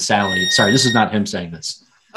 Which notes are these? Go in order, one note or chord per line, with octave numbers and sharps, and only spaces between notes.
A#6